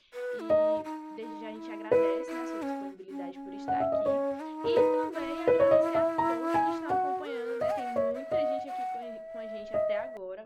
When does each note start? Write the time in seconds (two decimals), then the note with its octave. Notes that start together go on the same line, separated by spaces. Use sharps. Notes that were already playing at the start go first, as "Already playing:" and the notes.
0.14 B4
0.40 E4
0.50 D#4 D#5
0.85 D#4
1.21 D#4
1.56 E4
1.92 E4 B4
2.27 E4
2.62 C#4
3.10 C#4
3.34 C#4
3.68 F#5
3.80 E5
3.92 D#5
4.05 C#4 C#5
4.40 D#4
4.64 A#4
4.70 E4
4.77 D#4 B4
5.12 E4
5.47 B4
5.60 C#5
5.71 D#5
5.95 E5
6.18 A#5
6.54 G#5
6.90 F#4 F#5
7.26 A#4
7.61 D#5 E5
7.70 G#5
7.79 F#5
7.96 C#5 E5
8.14 E5
8.32 D#5 F#5
8.67 F#5
9.03 E5
9.74 D#5